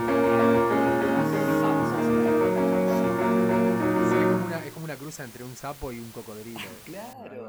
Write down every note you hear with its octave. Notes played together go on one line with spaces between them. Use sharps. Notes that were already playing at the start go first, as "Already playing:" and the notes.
Already playing: A#2
A#3 C#4
A#2
A#3 C#4
A#2
G#3 C#4
A#2
G#3 C#4
D#3
G#3 C#4
D#3
G#3 C#4
A#2
A#3 D#4
A#2
A#3 D#4
F#3
A#3 C#4
F#3
A#3 C#4
A#2
F#3 A#3
A#2
F#3 A#3
A#2
F#3 D#4
A#2
F#3 D#4